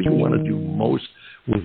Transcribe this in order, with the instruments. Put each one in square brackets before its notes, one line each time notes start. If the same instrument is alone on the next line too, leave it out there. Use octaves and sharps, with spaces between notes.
[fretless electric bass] D#3